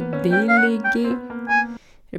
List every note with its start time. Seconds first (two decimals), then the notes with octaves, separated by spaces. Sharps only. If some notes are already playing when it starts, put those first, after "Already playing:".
Already playing: A#3 B3
0.13 C#4
0.32 C#4 G5
0.49 F5
0.58 F#5
0.84 G5
1.04 C4
1.11 B3
1.30 A#3
1.49 A#3 G#5